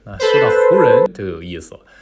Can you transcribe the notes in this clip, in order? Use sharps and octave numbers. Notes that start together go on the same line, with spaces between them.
A4 B4 C5